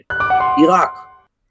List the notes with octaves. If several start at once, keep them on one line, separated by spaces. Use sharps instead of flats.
F#6
D6
F#5
C6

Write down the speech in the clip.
בעיראק